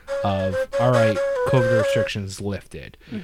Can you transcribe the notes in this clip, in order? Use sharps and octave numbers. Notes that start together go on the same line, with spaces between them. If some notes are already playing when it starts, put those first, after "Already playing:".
C#5
D5
C#5
C5
C#5
C#5
C#5
B4
C#5
C5
D5
C#5